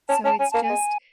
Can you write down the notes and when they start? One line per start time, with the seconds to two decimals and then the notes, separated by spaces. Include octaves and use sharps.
0.09 C#4 A5
0.24 C#4 A5
0.39 C#4 G#5
0.51 A#3 A5
0.63 G#5
0.69 G#3